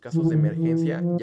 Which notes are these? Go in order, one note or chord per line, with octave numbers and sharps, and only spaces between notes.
E3
E3
D#3
E3
F3